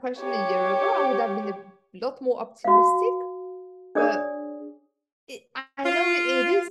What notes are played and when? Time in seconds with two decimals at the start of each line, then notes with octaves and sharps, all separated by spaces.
0.22 G4 C#5
2.64 F#4 F5
3.95 D4 G#4 C#5 D5 D#6
5.85 F4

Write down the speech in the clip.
question a year ago, I would have been a lot more optimistic. But I know it, it is